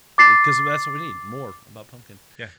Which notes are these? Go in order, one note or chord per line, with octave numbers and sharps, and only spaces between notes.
D6 A6 C7